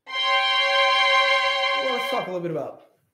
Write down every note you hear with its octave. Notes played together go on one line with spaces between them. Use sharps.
C#5 G5 C6